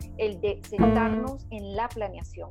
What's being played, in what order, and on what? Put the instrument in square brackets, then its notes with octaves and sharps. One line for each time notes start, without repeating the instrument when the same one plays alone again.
[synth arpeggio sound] A#1 A2 A#3 [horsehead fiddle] A3